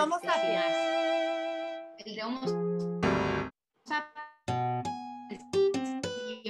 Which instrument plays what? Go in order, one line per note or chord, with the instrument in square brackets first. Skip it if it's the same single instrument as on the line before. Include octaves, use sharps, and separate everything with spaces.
[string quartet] E4 E5 G5
[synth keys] F3 G#4
[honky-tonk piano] G#1 D2 G3
[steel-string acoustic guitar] B2
G#5
G4
C4
B4